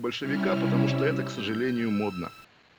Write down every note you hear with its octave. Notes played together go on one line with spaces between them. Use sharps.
C3 G3 C#4 E4 F6
E6
G6
E6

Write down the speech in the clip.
большевика, потому что это, к сожалению, модно.